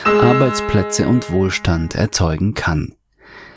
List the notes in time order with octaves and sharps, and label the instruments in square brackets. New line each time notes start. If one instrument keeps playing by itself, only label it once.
[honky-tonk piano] G#3 E6 E7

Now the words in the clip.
Arbeitsplätze und Wohlstand erzeugen kann.